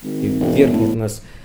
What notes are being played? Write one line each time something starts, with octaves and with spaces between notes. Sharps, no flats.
G#1
E1
A2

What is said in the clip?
и ввергнет нас